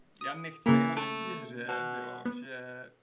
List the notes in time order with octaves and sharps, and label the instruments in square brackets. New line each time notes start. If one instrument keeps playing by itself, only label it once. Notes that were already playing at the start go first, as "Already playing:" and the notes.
[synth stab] D#6
[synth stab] C#3 A#3 [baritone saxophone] E3
[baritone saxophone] A3
B2
[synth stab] B3